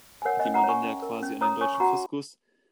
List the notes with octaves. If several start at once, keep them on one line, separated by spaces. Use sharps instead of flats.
G#5
A#4 C#5 F#5
D#5 G#5
C#4
F#5 A#5
C#5
G#5 C#6
C#4
A#4
C#4
C#5 A#5 D#6
C#5 G#5 C#6
C#6
F#4 F#5 A#5